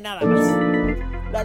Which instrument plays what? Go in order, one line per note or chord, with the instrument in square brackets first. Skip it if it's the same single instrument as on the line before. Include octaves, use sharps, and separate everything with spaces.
[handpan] F3 A#3 D4 D#4 A4 D5